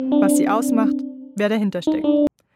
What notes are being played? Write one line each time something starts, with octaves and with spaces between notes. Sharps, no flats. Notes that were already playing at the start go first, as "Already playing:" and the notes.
Already playing: C4
D4
D#4
D4